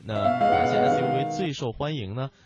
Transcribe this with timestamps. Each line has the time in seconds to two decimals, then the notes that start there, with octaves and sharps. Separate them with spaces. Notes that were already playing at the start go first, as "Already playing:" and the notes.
0.15 E5
0.24 B2 F5
0.41 G#3 B3 F5
0.52 F#5
0.57 B2
0.63 F5
0.73 G#3 B3 F#5
0.86 D#3 F5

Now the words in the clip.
那哪些 SUV 最受欢迎呢？